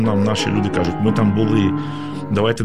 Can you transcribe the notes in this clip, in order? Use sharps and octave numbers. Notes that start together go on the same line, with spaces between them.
F#2 B4
A#4
D#3 G#4
F#4
D#3 G#4
G#2
D3
D3
F#2